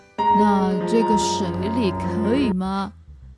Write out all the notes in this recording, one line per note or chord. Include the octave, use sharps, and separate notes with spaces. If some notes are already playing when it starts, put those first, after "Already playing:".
G#3 A#5
G#3
G#3
F3
G#3 A#5
F#2
F#2
F#2
F#2
F3
G#3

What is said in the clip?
那这个水里可以吗？